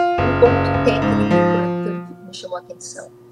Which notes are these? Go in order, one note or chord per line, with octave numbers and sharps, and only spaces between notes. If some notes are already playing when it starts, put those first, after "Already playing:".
Already playing: F4
F#1
F#1
F#1
G#2
F3